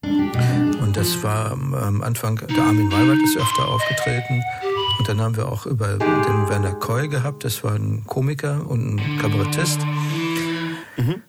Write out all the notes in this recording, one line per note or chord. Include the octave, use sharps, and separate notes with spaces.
D4
G4
B2
D4
G#4
F3
D#4
D#4
C6
D#5
F#5
G4
B5
G#3 D#4 G4 G#4
D3
E3